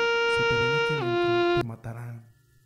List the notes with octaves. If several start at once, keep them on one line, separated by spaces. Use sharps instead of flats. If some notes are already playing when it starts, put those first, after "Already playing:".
Already playing: A#4
F4